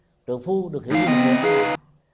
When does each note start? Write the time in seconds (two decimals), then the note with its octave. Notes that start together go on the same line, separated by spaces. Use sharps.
0.91 A2 D#4 F5
1.06 C3 B3 C4 D#5
1.43 D#4 G#4 B4 F5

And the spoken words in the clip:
trượng phu được hiểu như một người an lạc